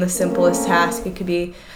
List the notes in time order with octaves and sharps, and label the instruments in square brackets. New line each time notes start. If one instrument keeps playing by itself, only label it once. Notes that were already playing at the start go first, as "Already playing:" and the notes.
[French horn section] A3 A#3 C4 C#4 A#4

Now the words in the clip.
the simplest task. It could be